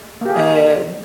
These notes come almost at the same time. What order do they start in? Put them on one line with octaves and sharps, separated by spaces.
A#3 G4 G#4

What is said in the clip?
é,